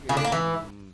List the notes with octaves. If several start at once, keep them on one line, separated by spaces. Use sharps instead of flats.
C#3
D4
A#3
E3